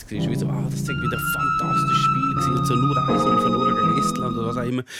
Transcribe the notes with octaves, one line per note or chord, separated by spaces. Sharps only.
C#3 E3 G3
D#2 D3 F3 F6
E6
F6
F6
E6
C#3 E3 G3
E2 C#3 F3 D#6
F#3 A#3 D#4 G#4 C5
E3 G#3 B3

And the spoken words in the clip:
Wie so, ah, das war wieder ein fantastisches Spiel gewesen und so nur 1-0 verloren gegen Estland oder was auch immer.